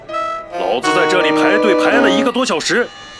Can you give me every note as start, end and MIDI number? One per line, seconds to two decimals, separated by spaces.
0.14 0.40 76
0.52 0.76 53
0.84 1.51 51
0.84 1.13 66
1.20 1.89 63
1.20 1.91 74
1.51 1.86 71
1.91 2.21 44
1.91 2.25 61
1.91 2.25 63